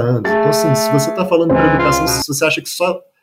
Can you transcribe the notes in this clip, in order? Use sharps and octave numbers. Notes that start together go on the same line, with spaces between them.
A3 G#4 A6
C#2 E3 C5
F4
B2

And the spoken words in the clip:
anos. Então, assim, se você está falando para educação, se você acha que só